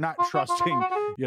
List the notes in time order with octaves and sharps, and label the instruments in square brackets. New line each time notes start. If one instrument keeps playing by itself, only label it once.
[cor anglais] F4
F#4
F4
F4
F4
F#4
F#4
G#4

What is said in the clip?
not trusting, you